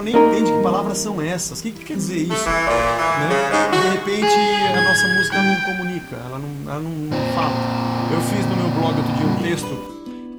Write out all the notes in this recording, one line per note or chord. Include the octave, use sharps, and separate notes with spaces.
A#3 D#4 A#4
A3
E3
A#2
E3
C#3
G#2
F#4
G#4
G#6
G5
A#2 C4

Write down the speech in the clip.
nem entende que palavras são essas. O que, que quer dizer isso? Né? E de repente a nossa música não comunica, ela não, ela não fala. Eu fiz no meu blog outro dia um texto